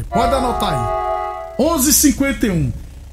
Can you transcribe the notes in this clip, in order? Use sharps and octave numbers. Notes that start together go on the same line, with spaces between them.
F4 D5 F5 B5
F#4 G#4 E5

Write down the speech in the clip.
Pode anotar aí. 11:51.